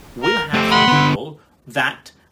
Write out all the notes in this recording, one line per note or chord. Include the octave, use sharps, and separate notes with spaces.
A#4
A3 C4 G4
F#5 B5 C6
D3 B3